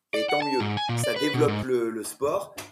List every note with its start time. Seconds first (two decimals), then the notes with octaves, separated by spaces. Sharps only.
0.14 D5
0.29 F#5
0.42 A5
0.60 G#2
0.77 G#5
0.89 A#2
1.04 D5
1.16 B4
1.34 B2
1.48 G#2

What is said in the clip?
et tant mieux. Ça développe le, sport,